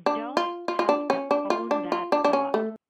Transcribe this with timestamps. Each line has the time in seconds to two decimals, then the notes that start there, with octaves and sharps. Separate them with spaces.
0.06 D4
0.37 F4
0.68 F4
0.79 F4
0.89 D4
1.10 C#4
1.31 D4
1.50 F4
1.71 D4
1.92 F4
2.12 D4
2.24 D4
2.33 C#4
2.54 A3